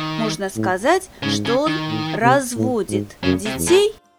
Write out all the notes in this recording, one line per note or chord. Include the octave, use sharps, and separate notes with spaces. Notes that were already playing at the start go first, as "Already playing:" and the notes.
Already playing: D#3
A2
G#2 C#3
C#3
D#3
A2
C3
A2
G#2
F#2 C#3
C3
E2
A2